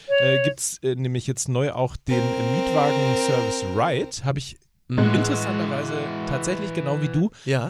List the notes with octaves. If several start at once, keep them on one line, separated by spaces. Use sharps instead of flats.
C#5
C4 A#4
A2 E3 G#3 F#4